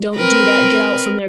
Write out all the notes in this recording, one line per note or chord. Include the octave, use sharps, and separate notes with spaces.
C4 A#4 B4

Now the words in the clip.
Don't do that. Get out from there.